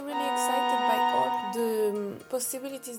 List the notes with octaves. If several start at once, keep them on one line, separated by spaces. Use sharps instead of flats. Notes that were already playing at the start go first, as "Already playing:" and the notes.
B3 A#5